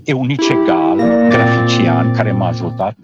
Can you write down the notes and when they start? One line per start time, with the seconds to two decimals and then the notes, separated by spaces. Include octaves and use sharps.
0.39 E4 G4
0.99 A#3 D5 A#6
1.31 A#2 C4 D6 A6